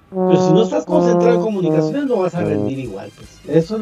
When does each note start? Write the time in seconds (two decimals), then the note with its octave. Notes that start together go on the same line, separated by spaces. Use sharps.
0.15 F#3
0.89 F3
1.64 D#3
2.39 G#2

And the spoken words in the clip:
Pero si no estás concentrado en comunicaciones, no vas a rendir igual, pues eso es